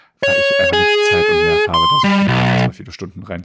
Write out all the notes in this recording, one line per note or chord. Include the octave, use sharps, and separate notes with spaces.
C#5
G#4
C6
G3
B1